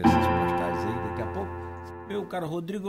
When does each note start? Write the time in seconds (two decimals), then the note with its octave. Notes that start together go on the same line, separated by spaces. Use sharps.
0.04 F2 B2 G5 B5